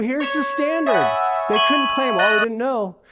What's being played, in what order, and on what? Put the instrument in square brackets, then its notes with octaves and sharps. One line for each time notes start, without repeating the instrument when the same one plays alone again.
[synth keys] C#5 [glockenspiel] C#6 G#6 B6 E7
[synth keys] E5 [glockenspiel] G#5 B5 D#6 A6
[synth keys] F#5
E5
[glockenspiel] C#6 G#6 D#7 F#7
[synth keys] D#5 [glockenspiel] F#6 A6 D#7 F#7